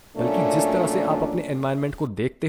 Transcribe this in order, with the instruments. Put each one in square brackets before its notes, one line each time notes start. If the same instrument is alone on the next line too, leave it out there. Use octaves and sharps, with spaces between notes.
[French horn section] A#2 F#3 A3 C#4 D4